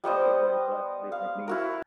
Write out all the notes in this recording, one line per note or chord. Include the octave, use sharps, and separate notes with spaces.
G3 B3 C5 D#5
F5
E4 F#4 A#4